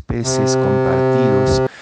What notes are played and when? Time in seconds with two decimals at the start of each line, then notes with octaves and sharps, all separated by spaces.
0.23 C3